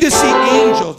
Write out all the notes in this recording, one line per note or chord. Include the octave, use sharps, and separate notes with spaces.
F#3 A3 G4 A4
C4 B4 C5
A3 C4 A4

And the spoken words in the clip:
to see angels,